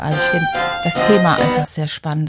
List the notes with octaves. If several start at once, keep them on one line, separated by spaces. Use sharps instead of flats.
D3 F3 C4 F4 G5
D3 F3 C4 F4 F5
D3 F3 C4 F4 D#5
D#3 G3 B3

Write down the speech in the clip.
Also ich finde das Thema einfach sehr spannend.